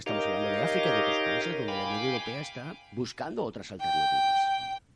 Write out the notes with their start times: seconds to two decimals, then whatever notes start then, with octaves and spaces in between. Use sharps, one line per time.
0.06 D#4 G4 A#4 C#5 D#5 F5
1.68 F5 G5 G#5 B5 D6
3.81 G5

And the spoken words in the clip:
Estamos hablando de África y de otros países donde la Unión Europea está buscando otras alternativas.